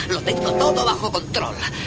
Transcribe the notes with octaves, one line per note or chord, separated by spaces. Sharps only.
B2 F3 G#3 F#4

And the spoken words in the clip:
Lo tengo todo bajo control.